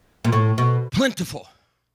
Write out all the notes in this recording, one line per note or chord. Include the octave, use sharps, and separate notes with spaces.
A#2
A2
B2